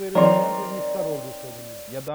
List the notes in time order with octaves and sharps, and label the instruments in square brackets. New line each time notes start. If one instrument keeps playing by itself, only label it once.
[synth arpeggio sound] E3 F#3 [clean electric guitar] C4 D#4 A#4 [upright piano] C#5 D5 C6